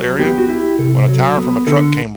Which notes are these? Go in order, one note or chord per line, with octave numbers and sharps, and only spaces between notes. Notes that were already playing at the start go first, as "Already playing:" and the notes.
Already playing: F#3
B3 G4
F#4
E4 G4
C3 A4
F#3
B3
D3 A4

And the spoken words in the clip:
area when a tire from a truck came